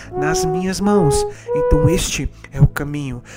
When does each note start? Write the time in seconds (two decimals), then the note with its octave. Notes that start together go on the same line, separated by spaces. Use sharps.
0.13 F#4
0.81 G#4
1.48 B4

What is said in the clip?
nas minhas mãos. Então este é o caminho.